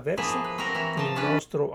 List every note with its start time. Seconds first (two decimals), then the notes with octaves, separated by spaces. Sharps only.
0.17 F3 A#3 B3 E4 G#4
0.44 B4
0.58 C4 F#4 G4 A#4
0.74 E3 E4 F#4 A#4
0.97 F3 A5
1.15 C3 C#4 D4 B4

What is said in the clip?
verso il nostro